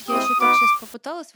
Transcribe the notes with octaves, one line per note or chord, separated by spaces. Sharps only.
G#3 C4 E4 G4 D#6
B3 D#4 F#4 D6